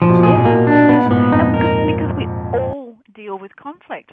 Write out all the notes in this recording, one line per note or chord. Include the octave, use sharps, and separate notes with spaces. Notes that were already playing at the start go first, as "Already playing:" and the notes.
A#2 F3
B2
A#2
B2 G#4
A#2
B2 A#3
A#2
D4
B3
G#2
A#2 B3
F2 D#4
A#4